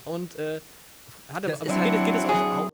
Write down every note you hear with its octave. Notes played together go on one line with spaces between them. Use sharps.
F#3 C4 D4 E4 F#5
G#4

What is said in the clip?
Und äh, hat er, aber halt, geht, es, geht es euch auch?